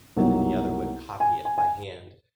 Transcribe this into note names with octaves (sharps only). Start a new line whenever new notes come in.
C2 B2 F#3 A#3 D#4
G#5
G#5
G#5